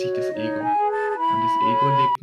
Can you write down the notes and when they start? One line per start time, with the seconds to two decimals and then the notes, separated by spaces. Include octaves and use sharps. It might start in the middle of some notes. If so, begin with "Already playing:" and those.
Already playing: F#4 C#5
0.13 D#5
0.33 D#4 C#5
0.62 G#5
0.76 G#4 B4
0.90 A5
1.10 A5
1.17 E4 B5
1.61 A4 C#5